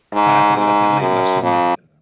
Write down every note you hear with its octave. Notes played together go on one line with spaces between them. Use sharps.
G#2
G#2
F#2
F2